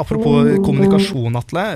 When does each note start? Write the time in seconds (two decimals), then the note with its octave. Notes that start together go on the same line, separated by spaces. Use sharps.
0.11 A3
0.22 A#3
0.51 G3
0.79 G3